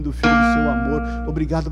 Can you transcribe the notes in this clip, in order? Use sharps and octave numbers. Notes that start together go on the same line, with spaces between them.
A#3